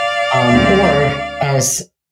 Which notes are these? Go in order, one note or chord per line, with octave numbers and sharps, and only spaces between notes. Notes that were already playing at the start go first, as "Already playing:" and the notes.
Already playing: D5 F5
D2 D3 G#3 C4